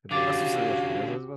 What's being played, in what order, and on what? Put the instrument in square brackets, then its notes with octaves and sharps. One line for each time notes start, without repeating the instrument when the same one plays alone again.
[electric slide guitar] D3 C#4 [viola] F#4 G4 [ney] F5 [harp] D6 A6